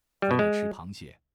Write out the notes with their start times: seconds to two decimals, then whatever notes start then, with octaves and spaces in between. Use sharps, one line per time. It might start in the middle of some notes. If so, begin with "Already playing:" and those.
0.22 G3
0.31 B2
0.39 G#3